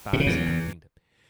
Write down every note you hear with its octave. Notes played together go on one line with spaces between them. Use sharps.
A#2
C#3
E2